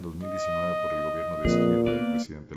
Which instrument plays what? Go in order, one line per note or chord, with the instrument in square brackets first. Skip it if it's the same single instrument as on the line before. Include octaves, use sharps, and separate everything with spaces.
[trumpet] D#5
[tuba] A#2 [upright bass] F3 C4 [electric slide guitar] G#4 B4
[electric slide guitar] A#3 B4 D5 [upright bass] B3